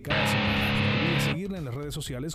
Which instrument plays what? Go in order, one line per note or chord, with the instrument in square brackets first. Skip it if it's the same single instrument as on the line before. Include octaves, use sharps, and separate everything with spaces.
[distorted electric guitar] C#2 G#2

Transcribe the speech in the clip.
cada semana. No olvides seguirla en las redes sociales